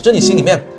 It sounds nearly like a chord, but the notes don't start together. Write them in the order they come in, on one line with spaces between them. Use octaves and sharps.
B3 G#3 F#4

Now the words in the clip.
就你心里面